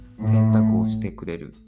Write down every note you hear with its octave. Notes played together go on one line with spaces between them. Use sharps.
A2